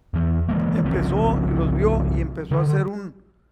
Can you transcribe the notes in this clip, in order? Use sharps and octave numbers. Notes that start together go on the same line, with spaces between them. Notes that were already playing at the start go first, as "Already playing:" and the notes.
E2 E3
E3 G#3 A#3
C2 C#3 F3 C4
D3 D#3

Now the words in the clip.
empezó y los vio y empezó a hacer un,